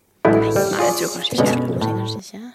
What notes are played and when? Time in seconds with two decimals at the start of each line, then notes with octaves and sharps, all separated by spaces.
0.25 A1 D3 F#3 G#3 A3 E4
0.56 G3
0.79 F4 G#4 C#5 D5
1.38 F#2 B2 D3 G#3 C#4
1.81 A2